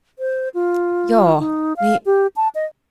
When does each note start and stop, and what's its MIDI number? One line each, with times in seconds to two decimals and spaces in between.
0.19 0.49 72
0.54 1.32 65
1.39 1.73 63
1.77 1.97 77
2.06 2.27 67
2.36 2.48 81
2.55 2.65 75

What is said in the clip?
joo, niin